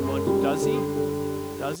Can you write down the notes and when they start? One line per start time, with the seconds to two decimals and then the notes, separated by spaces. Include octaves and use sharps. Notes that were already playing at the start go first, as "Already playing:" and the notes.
Already playing: F#2 G#3
0.27 G3
0.62 D3
0.96 D3